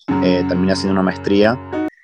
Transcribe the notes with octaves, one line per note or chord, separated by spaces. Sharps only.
F#2 C#3 F#3
D#4 F#4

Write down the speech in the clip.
eh, terminé haciendo una maestría.